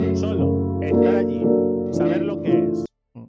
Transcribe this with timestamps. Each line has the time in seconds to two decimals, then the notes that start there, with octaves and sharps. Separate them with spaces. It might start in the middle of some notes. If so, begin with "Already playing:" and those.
Already playing: F#2 C#3 F#3 A3
0.38 F#2 C#3 F#3 A3
0.91 F#3 A#3 D4 F#4 A4
1.42 F#3 A#3 D4 F#4 A4
1.93 E3 A3 D4 F4
2.44 E3 A3 D4 F4